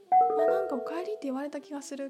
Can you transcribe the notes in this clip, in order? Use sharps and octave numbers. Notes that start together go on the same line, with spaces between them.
F#5
A#4
A4
E5
B4